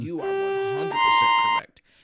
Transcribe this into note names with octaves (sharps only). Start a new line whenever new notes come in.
G4
A#5 C6